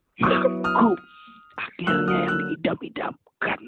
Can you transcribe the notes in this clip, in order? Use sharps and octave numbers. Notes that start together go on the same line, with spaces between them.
F#3 B3 E4 C#6 D#6
D#6 F6
D3 F#3 A#3 E6 F#6
D#6 F6
E6 F#6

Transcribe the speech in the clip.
Aku akhirnya yang diidam-idamkan